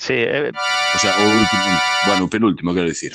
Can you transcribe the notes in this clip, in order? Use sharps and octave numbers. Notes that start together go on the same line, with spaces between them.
D5 F#5 B5 D6 F6